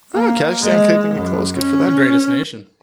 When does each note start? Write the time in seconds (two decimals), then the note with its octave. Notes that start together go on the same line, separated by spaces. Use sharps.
0.14 A#3
0.62 G#3
1.15 F#2
1.57 C#4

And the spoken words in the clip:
Oh, Kazakhstan keeping it close. Good for them. Greatest nation.